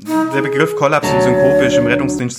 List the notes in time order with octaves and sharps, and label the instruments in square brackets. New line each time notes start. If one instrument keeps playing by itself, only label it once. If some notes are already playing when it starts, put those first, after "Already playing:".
[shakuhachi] D#4
G#4
[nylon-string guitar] D2 F#3 A5 [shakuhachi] C#5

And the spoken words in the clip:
der Begriff Kollaps und Synkope ist im Rettungsdienst